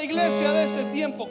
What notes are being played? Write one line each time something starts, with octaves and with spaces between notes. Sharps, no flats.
G#3 C#5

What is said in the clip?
iglesia de este tiempo?